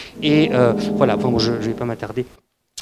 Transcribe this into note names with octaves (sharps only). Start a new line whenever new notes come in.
E2 G#2 D3 G3 G#3 A#3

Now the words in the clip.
Et voilà, je ne vais pas m'attarder